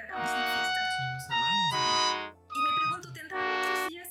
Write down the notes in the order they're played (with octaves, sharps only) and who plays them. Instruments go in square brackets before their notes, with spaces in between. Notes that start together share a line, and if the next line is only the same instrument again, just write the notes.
[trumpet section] A#3 D#4 F#4 F#5
A#5
G#3 D#4 F#4 B5
D#6
A#3 D4 F#4